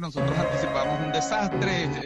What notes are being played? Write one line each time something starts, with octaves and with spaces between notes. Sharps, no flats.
D2 C#3 E3 C#5
D#5
C5
C#5
D#5
F#5
D#2 C#3 F#3 B3